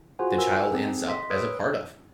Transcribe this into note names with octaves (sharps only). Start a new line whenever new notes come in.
F4 F#4 G#4 C5 F#5 G#5
A#4 B4 G5 G#5 E6
C4 D#4 G#4 A4
D#5 C6 B6
A4 B4 C#5 D#6 E6 D7